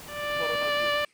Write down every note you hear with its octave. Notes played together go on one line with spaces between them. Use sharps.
D5